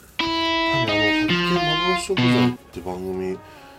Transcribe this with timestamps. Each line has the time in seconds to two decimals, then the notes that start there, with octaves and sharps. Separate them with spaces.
0.20 E4
0.89 D#4
1.30 F3
1.56 F4
2.18 B2